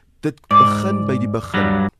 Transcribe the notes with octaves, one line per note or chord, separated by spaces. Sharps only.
G#2 D5
G2 F#3 G3